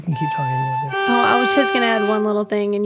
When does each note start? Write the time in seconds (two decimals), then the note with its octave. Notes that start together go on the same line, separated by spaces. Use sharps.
0.14 A5
0.90 G4